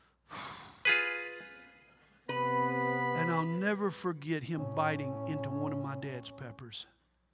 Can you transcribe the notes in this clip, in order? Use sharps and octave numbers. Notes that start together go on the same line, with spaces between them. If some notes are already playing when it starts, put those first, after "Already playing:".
F4 G#4 B4
C3 B3 C4 B4 B5
A2 C#4